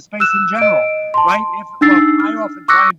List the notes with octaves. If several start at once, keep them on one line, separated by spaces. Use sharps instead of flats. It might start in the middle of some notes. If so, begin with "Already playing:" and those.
E6 F#6 E7
D#5 D7
A5 C6
D4 D#4 E6 A6 C7
F6
C#6 D6 E6 F#6 A#6 C#7